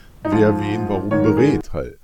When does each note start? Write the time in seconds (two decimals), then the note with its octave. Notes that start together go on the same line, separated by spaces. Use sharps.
0.25 D#4
0.32 G#2 F3 F4
1.11 G#2 D#3 C#5
1.24 A#4
1.37 G#4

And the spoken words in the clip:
wer wen warum berät halt.